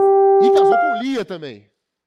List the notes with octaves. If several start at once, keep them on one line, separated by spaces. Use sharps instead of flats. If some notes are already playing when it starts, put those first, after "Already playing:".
Already playing: G4
G4
F5